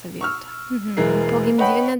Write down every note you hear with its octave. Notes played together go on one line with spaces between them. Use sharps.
C#6 E6 F6
E1 E3 G#3 A#3 A#4 C7
B4 C#5 D#5 F#5 G5 B5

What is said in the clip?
savijauta. Mhm. Po gimdyvinė